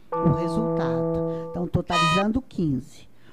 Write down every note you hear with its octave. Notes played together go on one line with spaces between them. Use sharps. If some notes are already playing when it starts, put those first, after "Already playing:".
E3 B4 A5 D6
D#5 B5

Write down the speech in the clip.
o resultado. Então, totalizando 15.